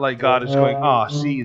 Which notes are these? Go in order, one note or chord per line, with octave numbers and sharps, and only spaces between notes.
B2
C#3
D3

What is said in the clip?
like God is going, ah, oh, see